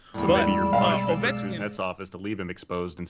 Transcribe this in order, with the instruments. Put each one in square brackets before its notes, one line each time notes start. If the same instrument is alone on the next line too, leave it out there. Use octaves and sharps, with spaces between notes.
[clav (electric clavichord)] E2 A2 [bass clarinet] G3 [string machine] G#3 D5 E6
[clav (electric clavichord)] B1 [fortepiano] F5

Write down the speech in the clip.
So but, maybe your punishment uh, Ovechkin, for Kuznetsov is to leave him exposed and